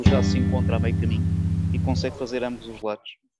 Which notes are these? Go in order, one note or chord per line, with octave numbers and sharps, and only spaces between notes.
E2 G2 G3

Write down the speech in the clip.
o jazz se encontra a meio caminho e consegue fazer ambos os lados,